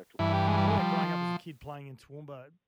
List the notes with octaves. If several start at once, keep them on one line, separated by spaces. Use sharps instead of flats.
G2 E3 E4
G4
G#3
G3
G#3
F3 G3